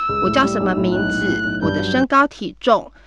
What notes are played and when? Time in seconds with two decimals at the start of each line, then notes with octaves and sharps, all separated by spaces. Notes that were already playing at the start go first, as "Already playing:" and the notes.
Already playing: E6
0.09 C#2
0.26 A2
0.43 G3
0.60 B1
0.77 A2
0.94 B1 F#6
1.11 A2
1.28 A2
1.44 B1
1.62 G2 G6
1.79 F#3